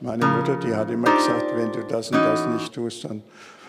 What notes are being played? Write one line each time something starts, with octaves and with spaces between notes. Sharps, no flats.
C#3 F3 A#4
D4 D#4 F4 G4 C5
E3 C#4 D#4 F#4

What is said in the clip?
Meine Mutter, die hat immer gesagt, wenn du das und das nicht tust, dann